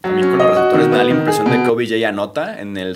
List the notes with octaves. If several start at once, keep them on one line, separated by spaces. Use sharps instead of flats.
F#3
C#4
D#5
F#4
D#3
B3
D#3
G#4
B2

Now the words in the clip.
A mí con los receptores me da la impresión de que OBJ anota en el